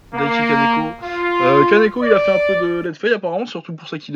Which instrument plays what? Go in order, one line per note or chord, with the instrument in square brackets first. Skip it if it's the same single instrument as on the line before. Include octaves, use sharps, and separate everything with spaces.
[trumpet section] A#3
F4
D5